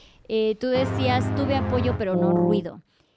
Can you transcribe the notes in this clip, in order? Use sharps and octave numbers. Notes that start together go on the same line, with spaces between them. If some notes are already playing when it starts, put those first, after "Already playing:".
F2 G#2 C3
G#2 F3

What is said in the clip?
Eh, tú decías, tuve apoyo, pero no ruido.